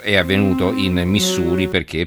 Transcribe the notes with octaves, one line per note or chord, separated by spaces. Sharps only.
C4
F#3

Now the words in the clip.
è avvenuto in Missouri perché?